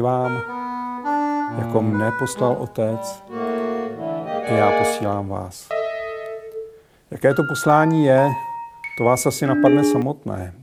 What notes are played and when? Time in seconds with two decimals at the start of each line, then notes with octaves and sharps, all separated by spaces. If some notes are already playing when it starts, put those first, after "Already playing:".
0.23 A#4
0.48 B3
1.04 D4
1.48 A#2
1.93 B4
2.36 G#3
2.83 G3
3.29 A2 A#3 F#4
3.93 A2 D3 E3
4.25 G#2 A#3 G4 D#5
4.42 G#3 A#3 D5 F#5 G#5
5.71 A4 D#5 E5
7.31 F6
7.70 A5
8.18 A#5
8.84 C#7
9.46 D4
9.66 G#4